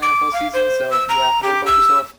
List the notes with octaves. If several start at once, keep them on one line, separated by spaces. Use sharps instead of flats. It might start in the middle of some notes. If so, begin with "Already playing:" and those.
D6
F5
C5
E6
A#5
G4
E6